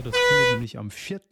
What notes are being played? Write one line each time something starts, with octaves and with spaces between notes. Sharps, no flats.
B4